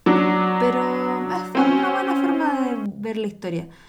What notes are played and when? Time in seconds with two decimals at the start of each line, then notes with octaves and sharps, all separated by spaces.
0.06 F#3 D4
1.55 C4 C#4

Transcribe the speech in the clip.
pero es una buena forma de ver la historia.